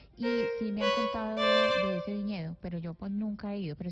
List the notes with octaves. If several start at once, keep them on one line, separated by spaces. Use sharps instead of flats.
A#4 C5
B4 C#5
C5 D5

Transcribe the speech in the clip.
y sí me han contado de ese viñedo, pero yo pues nunca he ido, pero